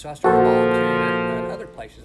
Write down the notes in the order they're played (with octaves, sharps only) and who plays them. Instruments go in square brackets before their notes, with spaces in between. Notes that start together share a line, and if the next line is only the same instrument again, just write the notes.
[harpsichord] A#1 [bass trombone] F3 [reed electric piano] F#4 A4 C5